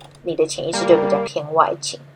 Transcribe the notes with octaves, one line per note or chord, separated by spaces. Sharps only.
G3 A#3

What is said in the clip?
你的潜意识就比较偏外情。